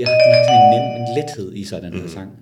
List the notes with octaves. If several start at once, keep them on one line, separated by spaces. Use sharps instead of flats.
D#5
D5
D5
F#5